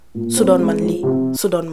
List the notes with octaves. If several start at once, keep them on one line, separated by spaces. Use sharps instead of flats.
A#2
C4
G#3
F3
C3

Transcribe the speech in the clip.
su doon man